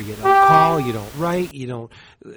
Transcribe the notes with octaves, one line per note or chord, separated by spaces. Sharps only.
G4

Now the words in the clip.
You don't call. You don't write. You don't.